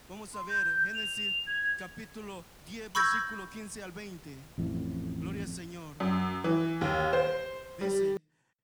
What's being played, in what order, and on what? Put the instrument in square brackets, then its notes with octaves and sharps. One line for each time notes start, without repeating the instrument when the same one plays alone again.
[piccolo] C6
G6
F7
G#6
[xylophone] B5 C#6 E6 G6 G#6 A#6
[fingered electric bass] A1 F2 A2
[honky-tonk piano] F#2
E3
D#2
C5
G3